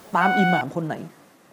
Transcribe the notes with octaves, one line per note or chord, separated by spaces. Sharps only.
F#5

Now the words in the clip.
ตามอิหม่ามคนไหน